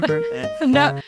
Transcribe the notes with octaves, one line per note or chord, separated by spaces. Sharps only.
A#4
D#5
C#3